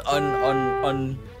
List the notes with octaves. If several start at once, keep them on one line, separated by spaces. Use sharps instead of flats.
G4